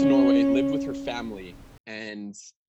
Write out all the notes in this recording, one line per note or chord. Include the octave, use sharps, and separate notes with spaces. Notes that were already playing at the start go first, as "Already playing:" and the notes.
Already playing: C#4